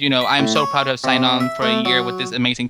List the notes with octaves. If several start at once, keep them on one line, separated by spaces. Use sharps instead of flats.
B5
A2
C#5
C3
E5
A3
F#3